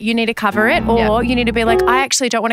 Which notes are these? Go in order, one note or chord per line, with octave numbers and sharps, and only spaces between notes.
A#2
B1 E2 A3 B3
C4 F#4 G#4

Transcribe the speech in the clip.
You need to cover it, or you need to be like, I actually don't want